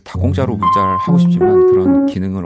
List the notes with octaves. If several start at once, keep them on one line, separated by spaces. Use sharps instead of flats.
F#2
G#2
C6
F3
F#4
C#4